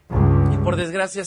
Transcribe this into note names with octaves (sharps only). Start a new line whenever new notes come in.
C#2 G2